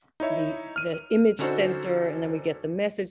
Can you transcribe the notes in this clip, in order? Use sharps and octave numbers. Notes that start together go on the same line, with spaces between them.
D#4 E4 C#5 E5
F6 D#7
D3 C#4 D#4 F#4 A4 C5